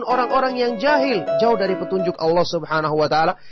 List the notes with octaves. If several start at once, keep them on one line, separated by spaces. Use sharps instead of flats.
C#4 E4 G#4 E5 G#5
C#5 F#5
B4
C#5
C#4 E4 G#4 B4 E5
E5
C#5 F#5
B4 E5
C#5
C#4 E4 G#4 B4 E5
E5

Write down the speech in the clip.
Orang-orang yang jahil. Jauh dari petunjuk Allah subhanahu wa ta'ala.